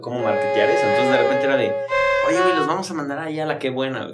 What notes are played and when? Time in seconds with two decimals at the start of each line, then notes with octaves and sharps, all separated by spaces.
0.21 G#4 C#5
1.90 C5 C#5
2.36 F#4